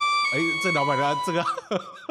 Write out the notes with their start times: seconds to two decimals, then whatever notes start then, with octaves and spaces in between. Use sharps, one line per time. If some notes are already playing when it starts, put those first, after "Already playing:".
Already playing: D6
0.24 C#6
0.77 B5